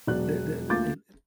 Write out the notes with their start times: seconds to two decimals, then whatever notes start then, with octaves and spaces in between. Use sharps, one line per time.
0.07 E1 F#3 D5 F#6
0.69 D2 A#3 F4 D6 G6 A6